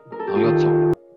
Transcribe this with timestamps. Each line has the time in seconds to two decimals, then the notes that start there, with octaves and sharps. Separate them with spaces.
0.12 A#4
0.19 A4
0.27 G4
0.35 F4
0.43 D#3 D#4